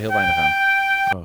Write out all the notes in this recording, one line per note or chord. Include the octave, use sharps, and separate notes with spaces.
G5